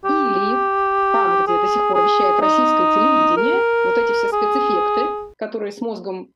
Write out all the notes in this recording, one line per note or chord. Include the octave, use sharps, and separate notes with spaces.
G4
G#4
G#4
D#4
A#4
G#4